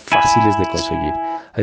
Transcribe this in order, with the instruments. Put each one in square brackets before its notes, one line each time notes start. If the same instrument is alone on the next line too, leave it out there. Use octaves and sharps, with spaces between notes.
[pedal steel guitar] E4 G#5 B5